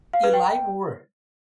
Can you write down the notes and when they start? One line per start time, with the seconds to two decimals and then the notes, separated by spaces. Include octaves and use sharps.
0.13 F5
0.23 B4
0.33 G5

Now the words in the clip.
Eli Moore,